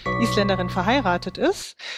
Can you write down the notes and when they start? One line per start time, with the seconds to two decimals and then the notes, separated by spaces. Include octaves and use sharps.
0.06 B1 C#6 D6 B6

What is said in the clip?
Isländerin verheiratet ist.